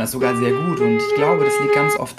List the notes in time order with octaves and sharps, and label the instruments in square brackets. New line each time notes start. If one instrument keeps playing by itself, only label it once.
[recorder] G4
G4
G#4
G#4
A4
G#4
G#4
G#4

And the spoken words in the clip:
das sogar sehr gut und ich glaube, das liegt ganz oft